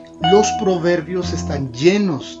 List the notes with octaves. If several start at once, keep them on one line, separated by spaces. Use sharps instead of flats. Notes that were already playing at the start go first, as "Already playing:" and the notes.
F#5
F2